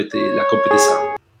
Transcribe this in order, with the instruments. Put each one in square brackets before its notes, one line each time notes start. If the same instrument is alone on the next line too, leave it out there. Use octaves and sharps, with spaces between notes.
[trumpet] C#5
[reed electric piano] G#4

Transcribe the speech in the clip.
la competición